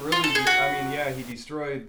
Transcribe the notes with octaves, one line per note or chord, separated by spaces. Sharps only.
F4
A4
G#4
F#4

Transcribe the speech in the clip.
really. De- I mean, yeah, he destroyed